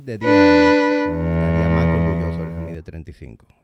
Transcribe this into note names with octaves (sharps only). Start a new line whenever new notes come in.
D4 B4
E2